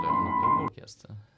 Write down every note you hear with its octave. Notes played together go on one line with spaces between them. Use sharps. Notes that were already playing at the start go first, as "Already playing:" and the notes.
Already playing: B5
C6
B5
C6